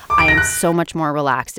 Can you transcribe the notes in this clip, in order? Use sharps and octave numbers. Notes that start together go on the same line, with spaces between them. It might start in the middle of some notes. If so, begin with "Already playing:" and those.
D6
D7
A#6
F#6